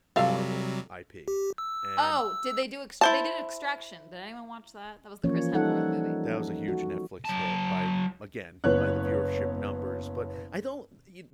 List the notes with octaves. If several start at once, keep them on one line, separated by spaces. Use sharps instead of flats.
C3 F#3 G3 F4 A4 F5
G4
E6
E4 C5 A5
E3 F3 A#3 C#4 C#5
G3 D#4 A4 F#5
F#4
F#3 A5
F#1 B3 C#5 F#6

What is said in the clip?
Marvel IP. And Oh, did they do? Ex- they did Extraction. Did anyone watch that? That was the Chris Hemsworth movie. that was a huge Netflix hit by again by the viewership numbers. But I don't.